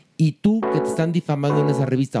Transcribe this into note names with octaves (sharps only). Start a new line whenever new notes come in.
A3 C#4 F#4 B4
A3 C#4 F#4 B4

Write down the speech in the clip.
Y tú que te están difamando en esa revista